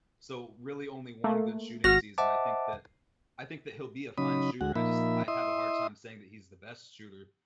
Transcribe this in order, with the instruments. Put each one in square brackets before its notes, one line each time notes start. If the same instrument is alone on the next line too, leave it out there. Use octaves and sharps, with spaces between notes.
[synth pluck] A3 A#3
[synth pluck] G#1 F#4 F6 [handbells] A#6
[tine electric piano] C5 D#5 E5 F#5 A5 D6
[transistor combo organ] C#3 F#3 C#4 D#4 B5 D#6
D2 G#3 F#4 F#5
A#2 F3 A#3 D#4 E5 B5
E4 D#5 E5 C6 D#6